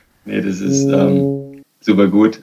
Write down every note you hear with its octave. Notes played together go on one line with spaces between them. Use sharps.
C#3